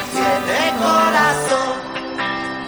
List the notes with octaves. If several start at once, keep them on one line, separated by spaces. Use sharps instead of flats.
C4
C4
A3
D3